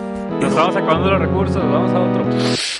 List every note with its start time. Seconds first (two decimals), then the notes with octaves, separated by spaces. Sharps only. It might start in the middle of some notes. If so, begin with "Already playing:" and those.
Already playing: G3 A#3
0.29 E3 G#3 B3 E4 A4
0.94 F2 C#3 F#3
1.59 B2 G3 B3 D#4
2.24 B2 G#3 B3 E4